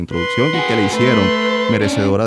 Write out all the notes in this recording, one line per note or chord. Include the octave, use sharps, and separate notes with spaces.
B4 C6
F#4 G#4
A3 B4 C6
C#4 D4